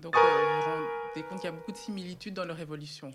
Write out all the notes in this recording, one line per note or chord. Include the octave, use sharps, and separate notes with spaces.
A#4 B4 G#5 C#6 D#6 A6